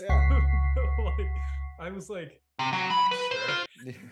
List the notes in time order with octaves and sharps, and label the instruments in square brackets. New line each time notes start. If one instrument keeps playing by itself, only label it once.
[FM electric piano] C#2 F#5 C#6 B6 C7
[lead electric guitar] C3
F#3
B5
B4
C5
F4